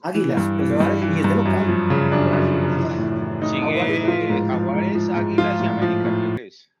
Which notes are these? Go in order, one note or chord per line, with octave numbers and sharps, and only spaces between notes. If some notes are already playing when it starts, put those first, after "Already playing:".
E3
G2
E3
G2
E3
G2
F#2
F3
C#3
F#2 D4
F#2
F3
E3
A2
E3
A2 D#4
E3
E4
A2
F3 F4
G#2
F3
G#2
F3
G#2
F3 F4
A2
F3
A2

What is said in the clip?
Águilas, pues y es de local. Le voy a decir cómo es la vaina. Sigue Jaguares, Águilas, y América, creo que es.